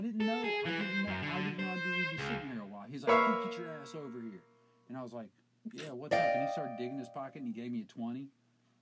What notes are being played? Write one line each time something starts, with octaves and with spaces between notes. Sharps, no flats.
A4
G#4
E3
C5
F#2
D3
C5
C#2
A#3 A#4 B4 C#5 E5 F5
D5 D#5 F5 G5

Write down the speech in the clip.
didn't know. I didn't know. I didn't know I'd be. We'd be sitting here a while." He's like, "You get your ass over here." And I was like, "Yeah, what's up?" And he started digging his pocket, and he gave me a twenty.